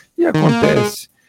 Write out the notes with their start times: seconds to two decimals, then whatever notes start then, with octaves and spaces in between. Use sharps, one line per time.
0.34 D#3
0.49 A#3
0.63 G#3
0.77 G#3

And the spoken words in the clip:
e acontece.